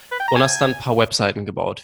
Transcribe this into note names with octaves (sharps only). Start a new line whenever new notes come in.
B4
G5
A#5
G#5